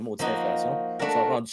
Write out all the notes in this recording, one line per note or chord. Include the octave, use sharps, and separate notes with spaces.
F3 A#3 D#4 F#4
A3 D4 F#4 A#4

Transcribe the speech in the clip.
maudite inflation, sont rendus